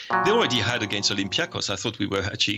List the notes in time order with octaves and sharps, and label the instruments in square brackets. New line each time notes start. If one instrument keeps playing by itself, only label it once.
[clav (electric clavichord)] A#2 F#3